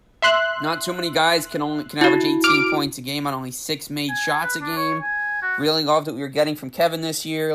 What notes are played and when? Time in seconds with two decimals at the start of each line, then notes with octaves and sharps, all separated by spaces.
0.22 E5 C6 F#6
2.01 E4 F#4
2.44 D6 F6 D7
4.09 G#5
4.43 B4
4.61 D4
4.77 C#5
5.02 G#5
5.42 F#4